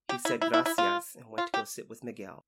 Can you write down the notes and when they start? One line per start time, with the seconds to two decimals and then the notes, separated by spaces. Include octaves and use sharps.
0.09 G4
0.25 E4
0.41 E4
0.54 E4
0.66 E4
0.78 F4
1.38 F4
1.54 G4